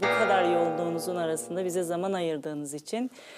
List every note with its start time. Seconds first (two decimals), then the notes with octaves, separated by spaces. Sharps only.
0.02 A#2 B3 G4 G#4 F5 A#5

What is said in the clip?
Bu kadar yoğunluğunuzun arasında bize zaman ayırdığınız için.